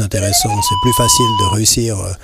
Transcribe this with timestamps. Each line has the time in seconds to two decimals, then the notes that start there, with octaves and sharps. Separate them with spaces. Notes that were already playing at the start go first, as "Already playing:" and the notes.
0.13 C#5
0.21 D#5
0.31 F5
0.40 F#5
0.48 G#5
0.56 A#5
0.65 B5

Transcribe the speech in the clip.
intéressant. C'est plus facile de réussir